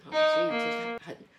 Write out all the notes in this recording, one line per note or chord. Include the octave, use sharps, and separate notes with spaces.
D#4
A#3